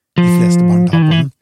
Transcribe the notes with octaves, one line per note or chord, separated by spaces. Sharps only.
F3
E3
D#3
E3